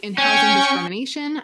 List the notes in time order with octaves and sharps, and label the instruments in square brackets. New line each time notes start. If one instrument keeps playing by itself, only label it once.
[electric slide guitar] C#4 [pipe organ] G5 C#6